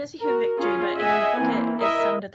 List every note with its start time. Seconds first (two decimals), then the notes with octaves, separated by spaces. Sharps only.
0.22 F#4 A#4
0.58 C#4 F4 G#4
0.95 G#4 D#5 E5 F#5 G#5
1.39 E3 A#3 C4
1.77 E4 A#4 D#5 E5